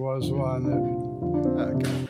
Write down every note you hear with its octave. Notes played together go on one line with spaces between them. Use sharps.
F2 D3
D4
C2 A#2 F4
F2 D3 F4
D4
C4
D4
F2 C3